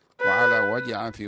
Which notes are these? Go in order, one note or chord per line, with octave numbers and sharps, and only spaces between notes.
B4